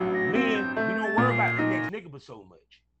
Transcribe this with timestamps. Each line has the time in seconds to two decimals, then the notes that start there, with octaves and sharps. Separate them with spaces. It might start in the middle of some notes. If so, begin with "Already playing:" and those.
Already playing: A1 G2 F#3
0.14 A#6
0.35 C4 A#6
0.55 G6
0.76 A3 G6
1.04 A6
1.18 A#2
1.31 C7
1.59 D#4 A#6